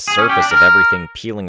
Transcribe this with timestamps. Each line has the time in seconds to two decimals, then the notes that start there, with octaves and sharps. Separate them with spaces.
0.08 G#4
0.18 C#4
0.29 G4
0.40 D4
0.51 A#4